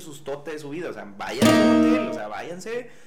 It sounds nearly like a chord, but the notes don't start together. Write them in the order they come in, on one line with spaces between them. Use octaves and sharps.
A#3 D#4 E5